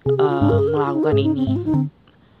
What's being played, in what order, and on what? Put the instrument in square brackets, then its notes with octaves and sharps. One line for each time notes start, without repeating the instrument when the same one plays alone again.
[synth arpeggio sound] C3 [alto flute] G#4
[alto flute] G4
F4
[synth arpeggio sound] G#2 [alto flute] D4
[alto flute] A#4
[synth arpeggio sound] G2
[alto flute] G#4
A#4
G#4
F4
D#4
A#4
[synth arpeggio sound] G#2 [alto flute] G#4
[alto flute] D#4
C4
[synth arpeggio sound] G#2 [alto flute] C4
[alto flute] F4
D#4
[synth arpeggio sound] D3 [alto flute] C4